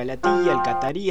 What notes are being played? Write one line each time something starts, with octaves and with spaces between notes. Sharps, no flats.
F3 F5 G5